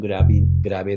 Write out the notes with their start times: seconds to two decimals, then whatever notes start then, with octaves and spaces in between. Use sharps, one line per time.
0.20 F1